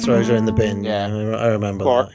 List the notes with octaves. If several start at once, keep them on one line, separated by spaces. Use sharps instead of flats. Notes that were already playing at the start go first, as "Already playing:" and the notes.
A#3
G3
A3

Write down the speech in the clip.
throws her in the bin. Yeah. Yeah, I remember Cor- that.